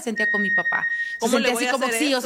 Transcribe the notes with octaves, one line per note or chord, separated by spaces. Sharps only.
A#6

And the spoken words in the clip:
sentía con mi papá. O sea, ¿Cómo le sentía voy así a como, sí, o esto?